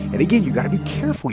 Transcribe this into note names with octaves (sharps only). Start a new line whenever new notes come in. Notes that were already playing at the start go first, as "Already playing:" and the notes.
Already playing: D#2 D3 G3 D#5
F5
D#5